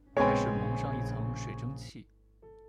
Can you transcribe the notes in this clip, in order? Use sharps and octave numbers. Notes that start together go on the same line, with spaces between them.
A#1 C#3 G#3 B3 C4 C#5 G#5